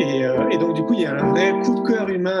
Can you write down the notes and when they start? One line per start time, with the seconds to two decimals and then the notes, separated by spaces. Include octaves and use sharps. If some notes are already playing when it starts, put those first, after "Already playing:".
Already playing: C4 E4 A#4
0.35 A3 C4 E4
1.20 G3 A#3 E4 G4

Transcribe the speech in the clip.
Et, euh, et, donc, du coup, il y a un vrai coup de cœur humain